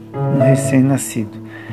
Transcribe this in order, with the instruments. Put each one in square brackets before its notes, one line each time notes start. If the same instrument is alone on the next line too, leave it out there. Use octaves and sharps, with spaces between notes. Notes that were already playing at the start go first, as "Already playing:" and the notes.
[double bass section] C#3 [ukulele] G#4
[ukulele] B4 E5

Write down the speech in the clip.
um recém-nascido.